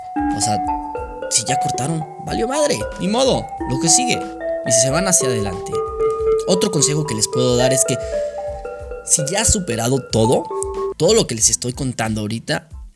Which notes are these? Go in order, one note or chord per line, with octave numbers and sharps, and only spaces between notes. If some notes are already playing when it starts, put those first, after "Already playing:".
Already playing: F#5
D4
F#5
A5
B4
C5
F#5
F#4
G5
F#5
B5
C5
C5
G5
E4
F#5
B4
E5
E5
C5
G4
G5
A4
A4
A4
B5
G4
B5
A4
E5
B4
D5
G5
B4
B4
C5
C5
B4
B4
A5
G4
G4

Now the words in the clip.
O sea, si ya cortaron, valió madre. Ni modo. Lo que sigue. Y si se van hacia adelante. Otro consejo que les puedo dar es que si ya has superado todo, todo lo que les estoy contando ahorita,